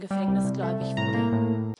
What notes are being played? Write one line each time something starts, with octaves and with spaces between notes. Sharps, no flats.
G3
C2
C2
A3
C2
A2 A#5
A#3
A2